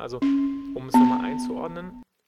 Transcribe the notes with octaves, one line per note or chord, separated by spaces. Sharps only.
C#4
B3